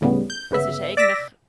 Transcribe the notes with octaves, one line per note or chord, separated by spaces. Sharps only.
D2 A2 C#3 G3 B3
G6
G1 C#3 B3 E5
D5 D6 E6 A#6 B6